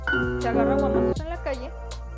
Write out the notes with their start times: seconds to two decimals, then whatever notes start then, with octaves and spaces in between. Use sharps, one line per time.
0.07 F#6
0.13 B2 F6
0.53 G#3 C#4
0.94 B2